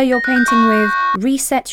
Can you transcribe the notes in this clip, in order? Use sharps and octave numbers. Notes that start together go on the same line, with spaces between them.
A#6
F#6
G6
C#6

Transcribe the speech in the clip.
you're painting with, reset